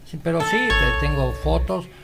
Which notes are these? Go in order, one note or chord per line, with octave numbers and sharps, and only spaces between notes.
A4
G#1 C#5
A#1
B1